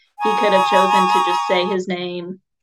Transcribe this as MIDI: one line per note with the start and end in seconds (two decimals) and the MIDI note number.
0.21 1.73 80
0.21 1.73 82
0.21 1.73 85
0.21 1.73 87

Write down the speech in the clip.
he could have chosen to just say his name,